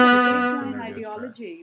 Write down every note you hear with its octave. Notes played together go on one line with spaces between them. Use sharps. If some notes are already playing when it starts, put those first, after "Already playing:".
Already playing: B3